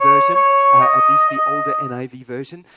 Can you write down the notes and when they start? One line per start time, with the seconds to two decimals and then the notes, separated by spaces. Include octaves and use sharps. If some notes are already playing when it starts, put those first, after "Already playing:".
Already playing: C#5
0.34 C#5
0.81 D#5
1.29 D#5